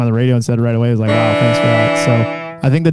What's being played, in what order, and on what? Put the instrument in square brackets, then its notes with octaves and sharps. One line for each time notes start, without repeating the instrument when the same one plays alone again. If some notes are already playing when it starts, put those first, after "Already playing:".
[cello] E3 [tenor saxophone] D4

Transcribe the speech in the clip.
on the radio and said right away, he was like, "Wow, thanks for that." So I think the